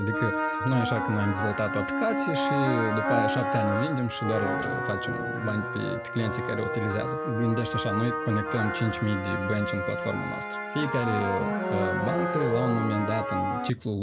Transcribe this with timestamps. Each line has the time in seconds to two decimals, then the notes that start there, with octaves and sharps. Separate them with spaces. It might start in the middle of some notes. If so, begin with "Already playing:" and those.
Already playing: A#4
0.13 D#4
0.32 D#4
0.52 D#4
0.71 B3
0.90 C#4
0.96 B4
1.09 D#4 A#4
1.20 D#4 G#4
1.30 C#4
1.35 F#4
1.49 F4
1.68 C#4
1.87 C#4
2.06 C#4
2.26 C#4
2.65 D#4
3.03 C#4 F#4
3.42 F4
3.55 D#4
3.68 F4
4.07 G#4
4.20 D#3
4.32 F#4
4.39 C#3
4.59 B2
4.97 A#2
5.35 B2 F4
5.55 B2
5.75 A#2
6.13 B2
6.52 D#3
6.91 D#4
8.46 F3 F4
8.56 F#4
8.65 F4
10.01 G#3 F4
10.79 A#3
10.98 B3
11.17 A#3
11.37 G#3
11.51 F#4
11.55 F#3 F4
11.81 F#4
11.95 F3
12.00 F#4
12.08 G#4
12.33 D#3 G#4
12.52 F#3
12.72 C#4
12.91 D#4
13.11 C#4
13.49 B3